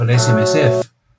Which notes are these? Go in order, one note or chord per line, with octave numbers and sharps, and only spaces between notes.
F#3 A3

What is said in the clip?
an SMSF,